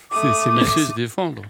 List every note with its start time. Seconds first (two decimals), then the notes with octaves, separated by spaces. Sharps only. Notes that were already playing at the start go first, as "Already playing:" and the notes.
0.11 A3 D6 D#6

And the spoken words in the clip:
C'est, se défendre.